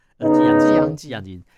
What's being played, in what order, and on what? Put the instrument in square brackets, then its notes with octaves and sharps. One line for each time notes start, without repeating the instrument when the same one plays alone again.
[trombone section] C#3 B3 D#4